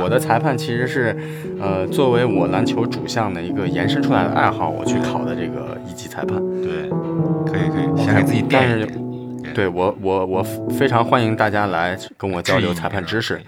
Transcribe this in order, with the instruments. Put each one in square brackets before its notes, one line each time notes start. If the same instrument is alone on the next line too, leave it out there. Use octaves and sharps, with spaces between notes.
[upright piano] D#3
D#3
F#3
E3
F#3
E3
C#3
B2
B2
C#3
D#3
C#3
B2
A2
B2
F#3
E3
D#3
E3
D#3
C#3
D#3
C#3
B2
B2
A2
B2